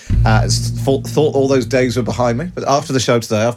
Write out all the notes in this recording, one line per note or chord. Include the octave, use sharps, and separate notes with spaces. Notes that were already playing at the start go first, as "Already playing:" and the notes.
A1 A#2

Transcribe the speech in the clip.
Uh, thought, thought all those days were behind me, but after the show today, I've